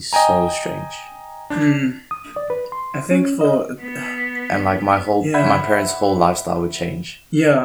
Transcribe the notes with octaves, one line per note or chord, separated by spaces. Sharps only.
D#5 G5 G#5 A#5
D4
D#6
D5
B4
C6
C#4
D#5
B3
E5 F#5 B5 G6 G#6